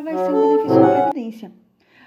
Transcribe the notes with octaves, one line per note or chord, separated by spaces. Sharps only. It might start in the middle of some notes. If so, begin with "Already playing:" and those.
F#3
A4
A2 C3 F#3 C4
C#4 F#5